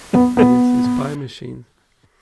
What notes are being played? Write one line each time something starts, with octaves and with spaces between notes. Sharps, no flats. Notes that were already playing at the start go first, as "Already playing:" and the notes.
B3
B3